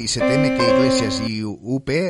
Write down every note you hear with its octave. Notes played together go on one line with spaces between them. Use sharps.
C4 D5
C5
C4 C#5